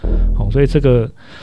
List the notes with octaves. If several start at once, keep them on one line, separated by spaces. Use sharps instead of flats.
E1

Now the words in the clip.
哦，所以这个